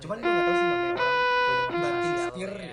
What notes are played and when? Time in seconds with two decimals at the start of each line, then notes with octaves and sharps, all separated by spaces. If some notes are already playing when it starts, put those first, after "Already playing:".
0.23 F4
0.98 B4
1.72 F4